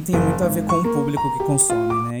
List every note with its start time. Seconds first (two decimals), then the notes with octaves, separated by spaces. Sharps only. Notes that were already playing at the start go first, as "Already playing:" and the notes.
0.13 F#1
0.42 G#1
0.69 C#6
0.84 A#3
1.17 A#5
1.40 G4
1.70 F4
1.90 D6